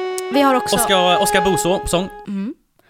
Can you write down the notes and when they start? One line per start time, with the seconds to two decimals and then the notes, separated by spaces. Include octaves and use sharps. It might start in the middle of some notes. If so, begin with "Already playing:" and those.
Already playing: F#4
0.33 G#4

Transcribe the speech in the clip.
vi har också... Oskar, Oskar Boso på sång. Mm.